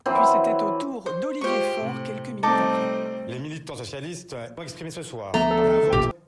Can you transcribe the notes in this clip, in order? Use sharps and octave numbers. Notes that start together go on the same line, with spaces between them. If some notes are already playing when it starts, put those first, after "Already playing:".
E3 F#3 C4
C5
G#3 F4 G4 C5 C#6
A2 C3
G3 A3 C4 D#4 A4 D6
D2 F3 A3 B3 A#5
A4
D2
A#1 E2 A2 C3 G4